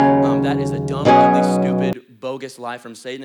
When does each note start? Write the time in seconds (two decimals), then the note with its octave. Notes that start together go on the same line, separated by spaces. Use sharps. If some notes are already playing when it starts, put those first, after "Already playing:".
Already playing: D#2 C#3 F#3 C#4
1.05 B1 B2 F#3 C#4 G#4